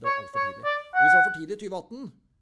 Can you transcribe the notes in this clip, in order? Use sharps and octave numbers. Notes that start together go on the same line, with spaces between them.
C#5
C#5
D5
F#5